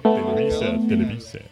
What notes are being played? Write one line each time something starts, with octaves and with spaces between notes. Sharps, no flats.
A3 B3